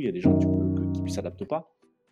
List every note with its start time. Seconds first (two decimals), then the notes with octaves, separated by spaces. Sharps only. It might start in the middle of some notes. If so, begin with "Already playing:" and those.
0.23 F#2 D#3